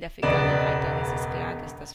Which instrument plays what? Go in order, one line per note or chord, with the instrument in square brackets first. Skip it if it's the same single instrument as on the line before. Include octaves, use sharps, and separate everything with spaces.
[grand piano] E1 C#2 B3 D5 D#5 E7